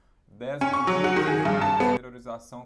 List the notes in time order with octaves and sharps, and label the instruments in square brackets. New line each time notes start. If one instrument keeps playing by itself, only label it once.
[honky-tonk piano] C#4
C#6
F#3
F#4
D#3
G#4
G2
A5
B3